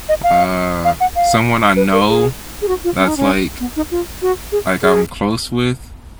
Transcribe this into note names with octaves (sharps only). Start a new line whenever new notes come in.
D#5
F5
F5
F#5
F5
B4
A#4
G#4
G#4
F#4
F4
C#4
D#4
C#4
B3
D#4
F4
F#4
G#4
G#4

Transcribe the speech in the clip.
uh someone i know that's like like i'm close with